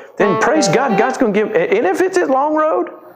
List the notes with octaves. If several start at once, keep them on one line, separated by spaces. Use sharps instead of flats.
A3
G3
G4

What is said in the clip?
then praise God, God's going to give. And if it's a long road,